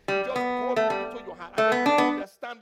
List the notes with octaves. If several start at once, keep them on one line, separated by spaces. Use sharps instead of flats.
G3
B3
A3
G3
A3
B3
D4
B3